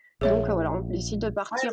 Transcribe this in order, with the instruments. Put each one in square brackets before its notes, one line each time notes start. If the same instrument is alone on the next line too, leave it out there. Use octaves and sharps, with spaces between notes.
[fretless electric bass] A#1 [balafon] G#4 C#5 E5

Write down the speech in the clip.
Donc voilà, on décide de partir.